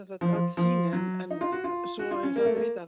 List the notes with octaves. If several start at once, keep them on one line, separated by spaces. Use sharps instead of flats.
F3
F3
F3
F#3
D#4
F4
F#4
F4
F#4
F4
C#4
A#3
A3
A#3